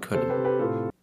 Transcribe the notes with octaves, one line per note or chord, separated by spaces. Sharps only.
C3 A4 C5
G4 B4
C3
G4 B4
A2 F4 A4